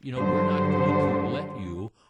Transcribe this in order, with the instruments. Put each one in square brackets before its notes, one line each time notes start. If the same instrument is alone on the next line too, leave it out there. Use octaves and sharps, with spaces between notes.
[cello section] G2 D3 F#3 C5